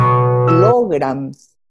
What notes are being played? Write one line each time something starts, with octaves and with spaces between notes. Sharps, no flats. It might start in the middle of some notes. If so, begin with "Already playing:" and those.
Already playing: B2 F#3 B3 C#6
E6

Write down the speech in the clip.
Logran